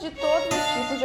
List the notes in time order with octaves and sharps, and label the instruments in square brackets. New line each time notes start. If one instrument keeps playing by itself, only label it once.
[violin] C#5 A#5
[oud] D4 [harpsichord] D#5 [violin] F5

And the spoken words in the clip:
de todos os tipos de